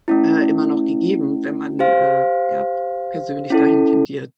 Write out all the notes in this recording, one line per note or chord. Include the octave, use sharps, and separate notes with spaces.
A3 C#4 E4
G4 C5 F5
C#4 E4 A4